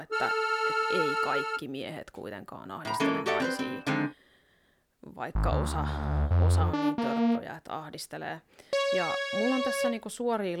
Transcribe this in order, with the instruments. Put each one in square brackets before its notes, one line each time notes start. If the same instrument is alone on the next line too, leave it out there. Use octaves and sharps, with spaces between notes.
[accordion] A4 E6 F6
[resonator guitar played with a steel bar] A2 A#5
E3 G#3 A#3 C#4 A4 A#4
F#4 G4 A4 D5 E5 F#5
C4 B4 C5
C4
D3 D#3 F3 G#3 C4
[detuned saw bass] G#1
D2
F2
D4
A#3
[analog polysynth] C#5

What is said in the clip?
että, että ei kaikki miehet kuitenkaan ahdistele naisia, vaikka osa, osa on niin törppöjä, että ahdistelee. Ja mulla on tässä niinku suoria